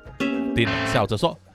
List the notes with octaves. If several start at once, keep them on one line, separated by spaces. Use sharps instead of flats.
A#3 B3 C#4 G4 E5
A2 A3 C4